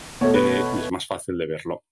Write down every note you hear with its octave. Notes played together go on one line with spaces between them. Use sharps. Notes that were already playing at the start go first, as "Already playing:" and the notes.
B2 A3 C#5
B4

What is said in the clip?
Eh, y es más fácil de verlo.